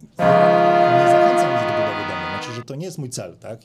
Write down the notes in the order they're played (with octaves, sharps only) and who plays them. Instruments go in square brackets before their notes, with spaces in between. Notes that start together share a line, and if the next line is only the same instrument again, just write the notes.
[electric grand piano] C#2 F3 [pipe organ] D#3 B3 [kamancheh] F4 [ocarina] D#5